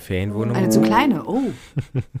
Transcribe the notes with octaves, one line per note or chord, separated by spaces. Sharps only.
G#3
F2
G#3
A2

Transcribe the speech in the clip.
Ferienwohnung Eine zu gebucht. kleine? Oh.